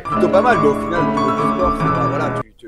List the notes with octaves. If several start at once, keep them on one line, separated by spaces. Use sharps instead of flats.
D6
A2 G#3 D4 E6
C#6
D6
A2 G#3 D4 C#6
D3 A3 C#4 B5
C#6
E6
D3 A3 C#4 D6
D6
E2 B2 G#3 C#4 D6
E6
D6
B2 G#3 C#4